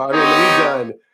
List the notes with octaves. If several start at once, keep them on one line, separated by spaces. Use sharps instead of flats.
B3 C4 D#4 G4 C#5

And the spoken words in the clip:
I mean, we've done